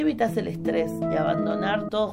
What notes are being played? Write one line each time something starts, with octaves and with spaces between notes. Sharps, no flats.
E3
A3 E4
E3 E5
D#5
G#3 D#4
D#5